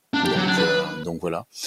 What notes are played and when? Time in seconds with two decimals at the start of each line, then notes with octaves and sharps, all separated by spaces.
0.14 D4
0.25 G4
0.36 F#3
0.47 D4
0.58 B4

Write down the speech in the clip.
Donc, donc voilà.